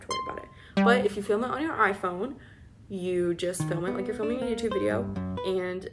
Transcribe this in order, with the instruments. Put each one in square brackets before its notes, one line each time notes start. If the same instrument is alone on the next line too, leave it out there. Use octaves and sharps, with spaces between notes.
[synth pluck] C6
G3
[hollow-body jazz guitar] D#3
B3
D4
A#3
C5
G2
F#2
B4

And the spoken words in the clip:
to worry about it. But if you film it on your iPhone, you just film it like you're filming a YouTube video and